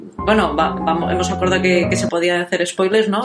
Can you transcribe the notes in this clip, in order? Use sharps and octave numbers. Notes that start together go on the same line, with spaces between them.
C2 C6
C#6
C3 F#3 C6
G#5
F2 F#5
C#3 F#3 C#4
C#5
A#2 D#5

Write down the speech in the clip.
bueno, va, vamos, hemos acordado que, que, se podía hacer spoilers, ¿no?